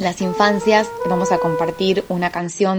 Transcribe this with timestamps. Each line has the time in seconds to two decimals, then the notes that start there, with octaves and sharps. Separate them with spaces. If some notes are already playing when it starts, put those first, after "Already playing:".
0.22 A4
0.60 A#4
1.00 B4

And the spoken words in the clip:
las infancias, vamos a compartir una canción